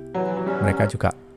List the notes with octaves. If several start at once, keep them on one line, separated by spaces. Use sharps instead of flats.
E3 F#3
F#3
G3 C#4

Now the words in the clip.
mereka juga